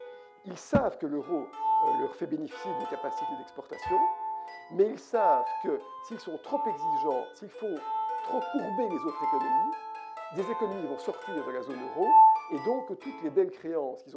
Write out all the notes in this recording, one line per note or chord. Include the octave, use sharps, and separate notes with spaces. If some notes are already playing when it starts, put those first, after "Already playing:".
Already playing: B3 G#4 B4
D4 G#4
A4
B4
B3 F4 A4 B4
B4
A4
B4
B5
B3 F4 G#4 A5
B5
C4 G#4 A5
G#5
C5
C5
B4
D4 G#4 A4
A4
B4
B4
C4 G#4 A4
B4
A4
B4
F5
A5
D6
A3 E4 A4 C6
C6
A5
G#5
G#5
E5
B3 F4 A4 C5
B4
B4
A4
B4
C5
B3 F4 A4 G#5
A5
D6
B5
A3 E4 G#4 B5